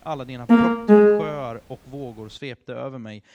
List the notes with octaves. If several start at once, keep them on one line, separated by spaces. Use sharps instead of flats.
A#3
G#3